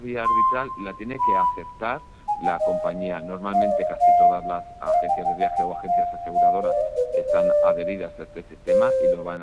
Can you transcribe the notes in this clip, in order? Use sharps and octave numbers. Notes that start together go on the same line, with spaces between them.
C6
B5
G#5
G5
D#5
F5
D#5
D5
D#5
F5
D#5
F5
G5
G5
F5
G5
F5
F5
C5
D5
D#5
B4
C5
D5
C5